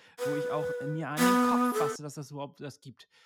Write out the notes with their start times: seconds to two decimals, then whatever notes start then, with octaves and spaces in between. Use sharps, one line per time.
0.20 B4
1.19 B3
1.74 A4